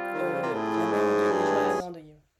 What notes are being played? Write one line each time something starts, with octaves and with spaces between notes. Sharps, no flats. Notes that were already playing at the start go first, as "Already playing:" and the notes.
Already playing: G3 C4 F4
D#3
D3
C#3
C3
A2 A3 C#4 E4 G#4
G#2
G2